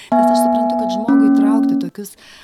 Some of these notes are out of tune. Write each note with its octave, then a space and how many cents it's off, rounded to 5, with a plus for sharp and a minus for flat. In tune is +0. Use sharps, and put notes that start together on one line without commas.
B3 -30 E5 +10 G#5 +10
A#3 +0 C#4 +0